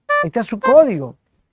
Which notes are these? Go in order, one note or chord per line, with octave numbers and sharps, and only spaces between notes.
D5
C5